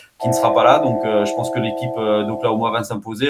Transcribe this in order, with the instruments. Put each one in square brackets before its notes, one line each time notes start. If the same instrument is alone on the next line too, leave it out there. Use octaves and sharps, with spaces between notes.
[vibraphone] E4 C5 D5 E5 F#5 A5